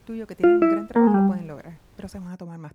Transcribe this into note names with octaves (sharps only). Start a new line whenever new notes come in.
F4
E4
A#3
G#3
G3